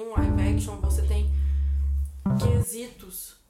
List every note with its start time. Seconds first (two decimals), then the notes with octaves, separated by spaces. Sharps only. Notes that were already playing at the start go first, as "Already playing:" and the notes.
0.16 F1 C#2 G#2 D4
0.83 C#2
2.26 C3 G3
2.41 E2 G#2 C3